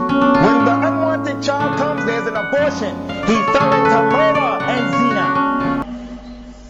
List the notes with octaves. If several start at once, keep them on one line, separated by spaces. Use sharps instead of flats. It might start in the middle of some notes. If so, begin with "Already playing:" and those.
Already playing: F#3 A3 F#4
C#4
D4
F4
C#4
A2 G#3 B3
C#3 F3 A3 D4
G#4
B4
D5
F#5
F#2 F3 G#3 B3
F5
D5
C#5
A4
C#3 F3 A3 G#4
A4
B4
B4
C#5
D5
C#3 F#3 B3 F#5
F5
C#5
F#4
D4
C#4
C#3 F3 A3 F4